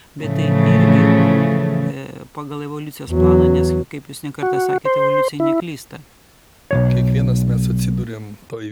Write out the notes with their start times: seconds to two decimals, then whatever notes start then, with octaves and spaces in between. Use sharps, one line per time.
0.21 A2 C#3 E3 F3 A3
3.10 E2 F#3
4.43 F#4
4.85 C5
5.40 E4
6.71 B1 C#3 C#5